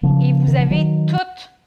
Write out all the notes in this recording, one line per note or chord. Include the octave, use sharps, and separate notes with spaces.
C#3 F3
D#3
F3
D#3 F#3